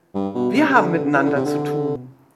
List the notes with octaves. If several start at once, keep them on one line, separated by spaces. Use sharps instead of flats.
G2
B2
C3
C3
D3
E3
D3
C3
D3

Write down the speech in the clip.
wir haben miteinander zu tun,